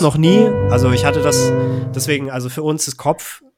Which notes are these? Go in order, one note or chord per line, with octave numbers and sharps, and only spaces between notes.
D3 G#3 B3 B4
G1 C#2 D3
A2 C3 D#3